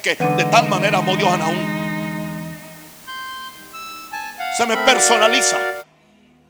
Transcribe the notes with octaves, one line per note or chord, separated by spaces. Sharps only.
E2 D3 G#3 D#4 B4 F#5 D#7
C6 G6
E6
G#5 A5
F5 F#5
A3 C4 A#4 E5 B5
F#4 A#4 D5 F5 F#5